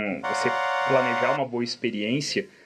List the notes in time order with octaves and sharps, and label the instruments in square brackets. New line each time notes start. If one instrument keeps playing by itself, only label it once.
[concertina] C#5 D5 F5 F#5 A#5 C6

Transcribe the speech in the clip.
você planejar uma boa experiência